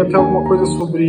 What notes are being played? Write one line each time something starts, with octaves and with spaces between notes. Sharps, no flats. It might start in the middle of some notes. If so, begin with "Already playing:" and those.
Already playing: D#2 D#3
D#2 G#5
A#5
D#3